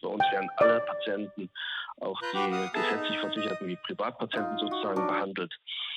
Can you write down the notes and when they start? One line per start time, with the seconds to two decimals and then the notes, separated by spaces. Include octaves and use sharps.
0.20 G5
0.61 D5
2.22 F4 B4 A#5 F#6 G6
2.35 F#4 G4 B4 G5 D6
2.52 F5 F#5 D#6
2.75 B3 G#4 A4 E5 A5 A#5
2.94 D#4
3.36 D#5
4.33 D#4 F4
4.71 F#4
4.96 F#3 D4 A#4